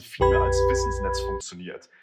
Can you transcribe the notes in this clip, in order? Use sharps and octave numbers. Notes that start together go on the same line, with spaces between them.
A#1 F2 G4 B4 B5 G#6